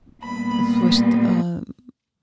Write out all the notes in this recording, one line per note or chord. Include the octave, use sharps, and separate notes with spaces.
A#2 G3 B3 B5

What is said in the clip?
þú veist að